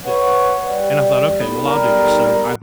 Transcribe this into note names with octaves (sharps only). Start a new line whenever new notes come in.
B4 C#5 F#5
G3
B3 D#4 A4
G3 A#4